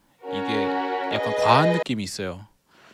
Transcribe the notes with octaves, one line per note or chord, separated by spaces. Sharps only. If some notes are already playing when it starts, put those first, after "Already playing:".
C#4 F#4 A#4
G#4 B4 D#5